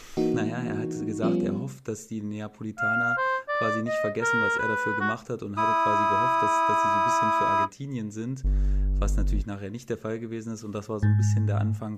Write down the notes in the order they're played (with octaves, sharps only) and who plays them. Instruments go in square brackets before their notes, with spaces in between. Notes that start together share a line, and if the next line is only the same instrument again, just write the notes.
[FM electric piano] E3 A#3 D#4 F#4
F3 G3 B3 C#4 F4
[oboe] F5
C5
D5
D#5
A#4
B4
F#4
[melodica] E4 D#6
[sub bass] G1
[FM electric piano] G#2